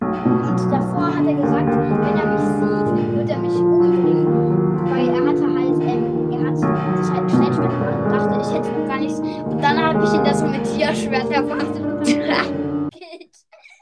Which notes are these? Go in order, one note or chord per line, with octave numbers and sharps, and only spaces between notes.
B1
B2
F#3
B1
D3
D3
D#2
D#2
G#3
G#3
D3
G#3
A#2
A#2
F3
F3
F#3
D#3
D#2
F#3
F3
B3
D3
F3
D#3
D#2
D#3
D#3
B1
F#3
F#3
B2
F#2
G#1
G#3
G#3
A#3
D#4
D#4
D#4
D#2
D#2
G#3
D#2
A#3
F1
F1
A#3
D4
G#2
D4
D4
F#2
D3